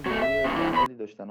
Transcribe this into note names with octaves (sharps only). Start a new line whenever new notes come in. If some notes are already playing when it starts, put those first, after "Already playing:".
F#3 A3
E5
G2 C#3
G2 E3
E2 B5